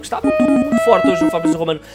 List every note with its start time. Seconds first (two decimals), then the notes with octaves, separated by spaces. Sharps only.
0.24 C#4 D#5
0.40 B3
0.48 C#4
0.56 B3
0.72 A#3 E5
1.04 C#4
1.21 D#4
1.45 D#4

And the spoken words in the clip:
que está muito, muito forte hoje, o Fabrício Romano